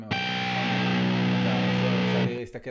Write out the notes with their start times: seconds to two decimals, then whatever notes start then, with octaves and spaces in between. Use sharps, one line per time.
0.11 B1 G5